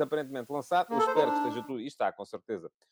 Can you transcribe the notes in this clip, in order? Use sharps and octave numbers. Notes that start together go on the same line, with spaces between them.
A#3
A4
C5
D#4
D4